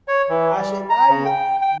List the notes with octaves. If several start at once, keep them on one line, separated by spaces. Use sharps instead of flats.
C#5
E3
G3
A#5
C#3
G5
G5